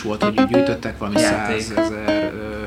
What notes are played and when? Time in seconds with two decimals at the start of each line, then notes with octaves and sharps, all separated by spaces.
0.22 G#3
0.38 C4
0.54 C#4
1.16 D#4
1.77 E4
2.08 D#4